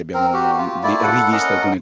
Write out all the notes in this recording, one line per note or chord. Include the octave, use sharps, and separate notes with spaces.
C4 A#4
F#4 G4
F4
A3 A#3 E4 D5
A4 F#5
C#4 A#4 D#5 F#5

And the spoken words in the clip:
abbiamo rivisto alcune